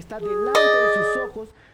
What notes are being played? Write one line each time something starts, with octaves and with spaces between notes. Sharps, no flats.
G#4
D5 D#5